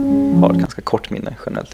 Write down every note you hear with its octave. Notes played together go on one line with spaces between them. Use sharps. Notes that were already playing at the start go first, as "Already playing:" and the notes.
Already playing: C#4
G#3
F3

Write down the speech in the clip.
har ett ganska kort minne generellt.